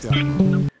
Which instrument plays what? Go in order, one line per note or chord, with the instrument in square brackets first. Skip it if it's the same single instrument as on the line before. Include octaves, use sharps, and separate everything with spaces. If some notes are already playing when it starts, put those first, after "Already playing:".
[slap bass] C#3
D4
D2
F#3
C#3